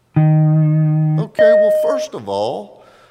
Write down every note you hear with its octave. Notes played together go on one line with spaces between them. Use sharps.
D#3
D#5